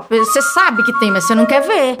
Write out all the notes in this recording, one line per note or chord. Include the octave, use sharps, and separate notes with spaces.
C#6
D#6
F6
F6
F6
C#6
F6
C#6
D#5
C#5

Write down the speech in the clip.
Você sabe que tem, mas você não quer ver.